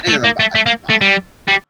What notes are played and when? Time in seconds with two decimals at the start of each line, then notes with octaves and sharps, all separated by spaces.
0.09 A3
0.24 A#3
0.40 A3
0.55 A3
0.66 A#3
0.90 A3
1.01 G3
1.48 G3